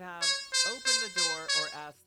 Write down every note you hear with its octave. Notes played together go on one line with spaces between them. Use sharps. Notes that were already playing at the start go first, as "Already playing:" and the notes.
C#5
C5
C5
C5
C#5